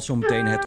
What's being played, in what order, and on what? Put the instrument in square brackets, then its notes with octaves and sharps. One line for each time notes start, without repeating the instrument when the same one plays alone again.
[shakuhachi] A4
G4